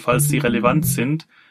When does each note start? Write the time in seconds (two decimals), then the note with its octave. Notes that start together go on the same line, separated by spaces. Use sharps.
0.12 D3
0.30 D4
0.47 G#3
0.66 F3
0.84 C3